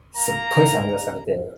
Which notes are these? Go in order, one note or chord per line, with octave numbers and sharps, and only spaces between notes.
A#3 A#5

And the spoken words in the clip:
すっごいサングラスかけて、